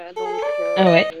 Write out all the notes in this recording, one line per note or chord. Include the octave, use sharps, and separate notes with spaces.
A4
G#4
A4
D5
D#5